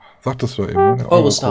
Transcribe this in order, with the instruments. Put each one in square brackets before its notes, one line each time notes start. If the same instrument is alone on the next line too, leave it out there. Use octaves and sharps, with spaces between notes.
[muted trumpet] G4